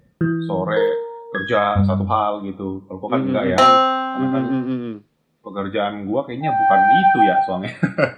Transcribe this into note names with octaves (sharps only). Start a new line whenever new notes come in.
E3
A#4
G#6
G2
C4
G5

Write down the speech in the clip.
sore kerja satu hal gitu. Kalau gua kan enggak ya. Mm, Karena mm, kan mm, mm, mm. Pekerjaan gua kayaknya bukan itu ya soalnya.